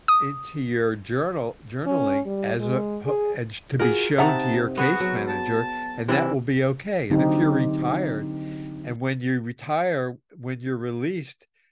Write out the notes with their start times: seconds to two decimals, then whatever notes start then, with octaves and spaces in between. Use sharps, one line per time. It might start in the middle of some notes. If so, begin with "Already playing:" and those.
0.08 D#6
1.86 C#4
2.26 G3
2.60 G#3
3.06 G#4
3.79 F4 F#4 G#4 A#4
4.18 C3 D#4 E5 F#5 A5 A#5
4.77 B3 F#4 G#4
5.00 F#3
5.28 A5
6.08 C3 E3 E5
7.10 D3 F#3 C4 D#4 G4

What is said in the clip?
into your journal journaling as a and to be shown to your case manager, and that will be okay. And if you're retired, and when you retire, when you're released,